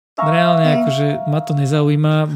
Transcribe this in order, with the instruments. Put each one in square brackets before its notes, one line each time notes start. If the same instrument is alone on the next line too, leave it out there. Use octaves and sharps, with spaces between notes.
[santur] E5 F5 A#5 C#6